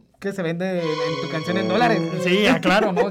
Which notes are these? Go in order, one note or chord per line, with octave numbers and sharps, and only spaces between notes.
B4 C6 C#6
C#3 C#6
A2
E3
F#3 C5